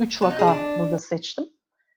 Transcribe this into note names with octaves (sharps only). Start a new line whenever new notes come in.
B3
D#4
G#4
D4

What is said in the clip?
Üç vaka burada seçtim.